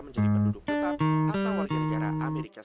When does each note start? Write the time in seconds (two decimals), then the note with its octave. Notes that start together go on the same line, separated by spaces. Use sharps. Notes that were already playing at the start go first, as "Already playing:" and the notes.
0.18 G#2
0.68 D4
1.00 D#3
1.34 G3
1.70 D#3